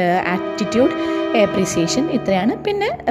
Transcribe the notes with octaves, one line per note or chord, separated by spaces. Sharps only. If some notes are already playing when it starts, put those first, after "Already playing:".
E4 G4 D#5